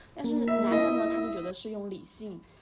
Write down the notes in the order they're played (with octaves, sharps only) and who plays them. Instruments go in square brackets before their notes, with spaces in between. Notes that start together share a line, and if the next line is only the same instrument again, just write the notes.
[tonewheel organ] A#3
[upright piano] E5
[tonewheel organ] E4 [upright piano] D#5